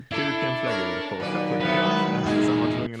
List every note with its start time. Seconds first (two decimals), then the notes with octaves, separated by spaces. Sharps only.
0.12 D4 E4 A4
0.67 A#4 C#5
1.20 A#2 D#3 F#3 B4 D5
1.61 E3 B3 C4 B4
2.25 E2 A#2 G#3 D#4 E4 G#4